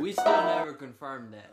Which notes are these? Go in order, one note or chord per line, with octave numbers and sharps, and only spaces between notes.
F#5
D#3 A#3 D#4 E4 E5